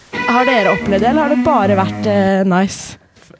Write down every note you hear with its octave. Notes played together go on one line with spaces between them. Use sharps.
B4
D#2
B3
G#2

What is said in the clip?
Har dere opplevd det, eller har det bare vært eh, nice?